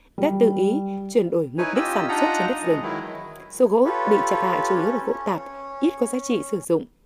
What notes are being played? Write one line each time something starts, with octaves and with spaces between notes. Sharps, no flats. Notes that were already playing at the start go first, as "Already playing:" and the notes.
G3
D#4 E4 B4 C#5 G#5
C#4 F4 G4 D#5 E6
D4 D#4 F4 D#5 F#5 A#5
E3 G#3
D#3 F#3 G#3 E4
F4 G4 A4 B4 C#5
C#4
C#4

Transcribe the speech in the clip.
đã tự ý chuyển đổi mục đích sản xuất trên đất rừng. Số gỗ bị chặt hạ chủ yếu là gỗ tạp, ít có giá trị sử dụng.